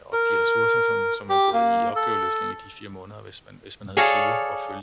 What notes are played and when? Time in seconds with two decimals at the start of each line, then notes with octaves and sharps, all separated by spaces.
0.12 A#4
1.29 G4
1.53 A#3
1.96 A4
3.97 G#4 A4 C#5 D5 F5 A#5